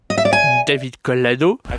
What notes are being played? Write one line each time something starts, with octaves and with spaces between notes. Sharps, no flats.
D#5
E5
D5
G#5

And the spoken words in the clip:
David Collado,